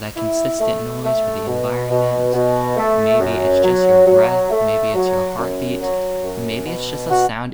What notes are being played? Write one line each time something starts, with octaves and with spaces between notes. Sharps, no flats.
E4
A3
A3
B2
B2
B2
A3
F#2
F#3
F#3
A3
F#3
F#2
F#3
F#2
B2
F#4